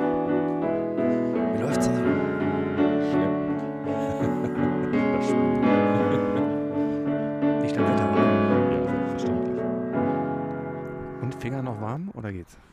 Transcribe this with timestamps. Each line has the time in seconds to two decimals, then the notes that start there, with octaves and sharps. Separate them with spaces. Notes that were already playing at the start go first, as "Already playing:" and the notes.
Already playing: E3 B3 D4 F#4
0.25 E3 B3 D4 F#4
0.62 B2 G#3 B3 E4
0.97 B2 G#3 B3 E4
1.33 E2 B2 F#3 A3
1.70 E2 B2 F#3 A3
2.04 F#2 D3 G#3
2.40 F#2 D3 G#3
2.76 D3 F#3 A3 D4 F#4
3.12 D3 F#3 A3 D4 F#4
3.48 D3 A3 C#4
3.84 D3 A3 C#4
4.19 E2 D3 F#3
4.55 E2 D3 F#3
4.91 B2 G#3 C#4
5.27 B2 G#3 C#4
5.63 G#2 G#3 B3 D4
5.99 G#2 G#3 B3 D4
6.35 D3 A3 D4
6.71 D3 A3 D4
7.06 D3 A3 D4
7.42 D3 A3 D4
7.78 G#2 F#3 A3 C#4
8.13 G#2 F#3 A3 C#4
8.50 C#3 F#3 B3
8.86 C#3 F#3 B3
9.21 E2 B2 F#3 A3
9.57 E2 B2 F#3 A3
9.93 F#2 C#3 E3 G#3 B3